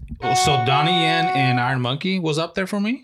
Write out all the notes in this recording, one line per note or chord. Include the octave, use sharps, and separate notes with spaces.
F#4
F#4